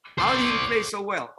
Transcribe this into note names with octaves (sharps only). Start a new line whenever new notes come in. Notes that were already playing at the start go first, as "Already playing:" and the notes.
C5 D5